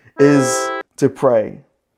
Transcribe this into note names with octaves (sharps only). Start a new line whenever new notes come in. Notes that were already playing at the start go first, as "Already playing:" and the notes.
E4 C5
A4
G4 C5